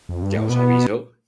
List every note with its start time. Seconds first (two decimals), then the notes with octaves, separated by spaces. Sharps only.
0.09 F2
0.22 G2
0.36 A2
0.50 B2 B3